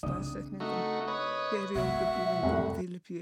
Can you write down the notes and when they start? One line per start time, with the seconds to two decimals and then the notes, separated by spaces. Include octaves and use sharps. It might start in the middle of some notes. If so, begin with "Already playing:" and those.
0.03 C#3 C4 D4 D#6
0.60 A3 D#4 F#4
1.08 B4 C#5 D#5
1.75 B2 G#3 F#4 E5
2.43 C2 F2 A2 G3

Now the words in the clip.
staðsetningum, periódubúningum Filipi